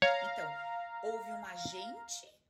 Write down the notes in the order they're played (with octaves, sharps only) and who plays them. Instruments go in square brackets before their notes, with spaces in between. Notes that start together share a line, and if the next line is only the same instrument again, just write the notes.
[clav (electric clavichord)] C#5 [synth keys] F5 A#5